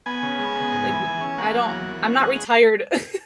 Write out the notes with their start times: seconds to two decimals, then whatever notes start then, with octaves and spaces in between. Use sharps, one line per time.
0.06 B3 G#5
0.23 C#3
0.39 G#3
0.55 B3
0.72 G#2
0.89 E3
1.05 E3
1.21 C#4
1.38 A#3 F#5
1.55 F#3
1.71 E2
1.87 E2
2.04 C#4
2.20 G#3